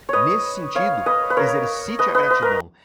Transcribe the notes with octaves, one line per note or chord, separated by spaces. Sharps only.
B4 C#5 D#5
C#5 F5
B4 D#5
B4
A#4 C#5
B4 D#5
B4 D#5
B4
A#4